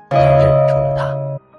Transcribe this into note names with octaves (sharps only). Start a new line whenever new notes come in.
C#3 E4 D#5